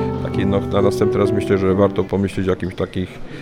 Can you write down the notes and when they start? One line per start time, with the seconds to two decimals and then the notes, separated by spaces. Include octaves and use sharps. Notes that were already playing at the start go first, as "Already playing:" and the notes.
Already playing: E2 C3 G3 A4
0.32 E2 C3 G3
0.78 B2 G3 F#4
1.01 F#4
1.24 B2 G3 E4
1.70 B2 G3 D4